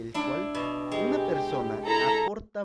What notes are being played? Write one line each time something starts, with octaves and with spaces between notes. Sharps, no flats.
D4 E4
B2
G#3 G4
E4 A4 A#5